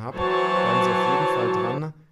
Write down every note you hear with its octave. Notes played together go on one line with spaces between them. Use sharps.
E3 F#3 F#4 C5 C#5 A5